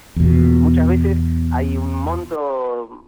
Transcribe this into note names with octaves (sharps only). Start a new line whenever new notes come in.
E2 B2